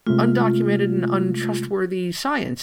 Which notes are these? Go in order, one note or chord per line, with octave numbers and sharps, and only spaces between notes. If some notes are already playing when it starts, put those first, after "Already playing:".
C3 G#3 A3 F4